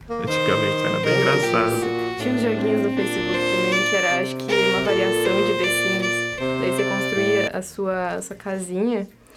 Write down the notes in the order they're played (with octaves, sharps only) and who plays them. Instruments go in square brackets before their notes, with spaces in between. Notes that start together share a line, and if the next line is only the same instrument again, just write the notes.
[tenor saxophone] A#3
[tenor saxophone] D#3 [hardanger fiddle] C5
[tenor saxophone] D#3 [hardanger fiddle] A#4
[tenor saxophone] G3
F#3
D3
[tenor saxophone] A#2 [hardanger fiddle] G4
[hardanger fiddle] F#4
[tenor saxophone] A2 [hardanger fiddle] D4
[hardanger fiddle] C4
[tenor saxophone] A#2 [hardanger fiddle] D4
[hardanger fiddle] C5
D5
[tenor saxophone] C3
[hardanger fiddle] A#4
[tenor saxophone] C3
[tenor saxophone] A#2 [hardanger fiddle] A4
[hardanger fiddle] C5
[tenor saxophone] A#2 [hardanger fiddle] D5
[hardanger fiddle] D5
[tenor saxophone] C3 [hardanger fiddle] C5
[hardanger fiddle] D5
[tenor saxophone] A2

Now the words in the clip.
antigamente, era bem engraçado. disso. Tinha uns joguinhos no Facebook também, que era, acho que, uma variação de The Sims. Daí você construía a sua, a sua casinha